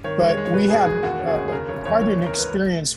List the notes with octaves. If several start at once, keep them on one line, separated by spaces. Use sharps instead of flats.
D#3 C#5
G#3
C#5
G#3
C#5
B2 B4
E1 G#4
E2 G#4
D#2 F#4
C#4
G#4
D#2
G#4
C#3 A#4
F#1 C#5
E2 C#5
E3 C#5
G#1
A#4
B4